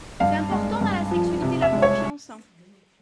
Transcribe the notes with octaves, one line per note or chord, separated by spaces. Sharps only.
G2 F5
G#3
G2
F3
C3
E5
G#3
C#5